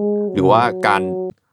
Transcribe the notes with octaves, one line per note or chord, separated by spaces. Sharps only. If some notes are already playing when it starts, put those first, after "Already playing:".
Already playing: G#3
F#3